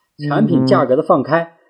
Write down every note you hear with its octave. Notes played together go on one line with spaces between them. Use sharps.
D3
C3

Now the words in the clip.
产品价格的放开，